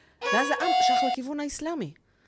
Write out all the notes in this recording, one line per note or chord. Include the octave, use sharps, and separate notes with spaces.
B4 C#5
F5 F#5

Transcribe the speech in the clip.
ואז העם משך לכיוון האסלאמי.